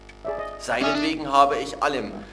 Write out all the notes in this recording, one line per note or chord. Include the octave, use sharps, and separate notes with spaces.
G#4 D5 E5
D#5
C#4 D5 E5 G#5 D#6
D4